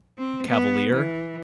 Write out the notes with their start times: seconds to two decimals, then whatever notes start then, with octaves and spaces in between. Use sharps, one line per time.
0.18 C4
0.48 B3
0.93 E3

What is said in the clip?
Cavalier.